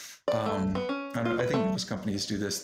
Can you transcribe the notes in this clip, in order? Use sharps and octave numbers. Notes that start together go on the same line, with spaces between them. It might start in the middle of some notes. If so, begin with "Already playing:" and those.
D5
A3
B3
C#4
F4
B4
A3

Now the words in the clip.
um, I, I, think most companies do this.